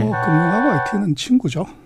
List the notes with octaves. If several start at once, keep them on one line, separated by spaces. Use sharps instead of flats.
B4 C#5 F#5 G5 A5